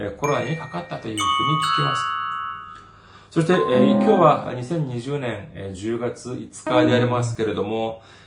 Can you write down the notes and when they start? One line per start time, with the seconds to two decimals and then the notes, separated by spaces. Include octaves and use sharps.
0.24 A#6 D7
1.18 C#6 D#6 C#7 F#7
1.62 E6 F#6 G#6 F7 F#7
3.52 F#5 C6
3.70 E2 D#3 F3 G#3 C#4
3.90 C3
4.03 G5 D#6
6.67 D#4
6.87 A#2